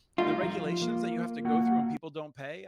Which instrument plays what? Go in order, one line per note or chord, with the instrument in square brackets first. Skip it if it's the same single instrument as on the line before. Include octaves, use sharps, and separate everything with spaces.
[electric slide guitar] G3 A3 D#4 [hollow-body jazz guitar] F4
[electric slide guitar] F3
A#3
A#3 F#4 F#5